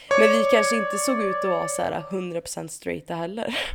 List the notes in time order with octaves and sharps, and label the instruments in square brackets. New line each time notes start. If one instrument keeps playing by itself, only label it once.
[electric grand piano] C#5 [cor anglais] D5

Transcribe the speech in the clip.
Men vi kanske inte såg ut att vara så här 100% straighta heller.